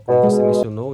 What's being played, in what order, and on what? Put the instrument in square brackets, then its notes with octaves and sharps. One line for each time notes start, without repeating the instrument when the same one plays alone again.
[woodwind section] B2
[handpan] G#3
[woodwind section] B2